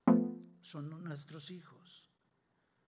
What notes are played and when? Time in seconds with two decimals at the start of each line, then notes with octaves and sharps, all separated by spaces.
0.07 F3 A3 B3